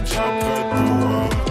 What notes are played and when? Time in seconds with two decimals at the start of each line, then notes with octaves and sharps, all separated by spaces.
0.13 A3
0.71 G#1